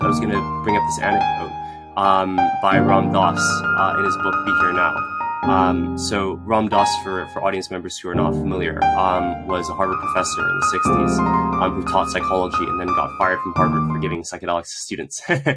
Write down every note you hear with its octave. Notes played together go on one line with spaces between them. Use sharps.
D#2 D#3 A#3 D6
C6
A#5
G#5
G5
G#5
G#5
G5
G2 D3 F3 A#3 F5
G5
D#6
F6
D#6
F6
D#6
F6
D#6
F6
D#6
F6
D#6
F6
D#6
A#5
F2 C3 G3 C4 G#5
A#5
G#5
D#2 D3 G3
G5
F5
C6
D6
D#6
D6
D#6
F6
D#6
D2 C3 F3 G#3 D6
C6
A#5
C6
D6
D#6
D6
D#6
D6
C6
D#2 D#3 A#3 D6
D6
C6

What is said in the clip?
I, I was going to bring up this anecdote um, by Ram Dass uh, in his book "Be Here Now." Um, so Ram Dass, for for audience members who are not familiar, um, was a Harvard professor in the '60s um, who taught psychology and then got fired from Harvard for giving psychedelics to students.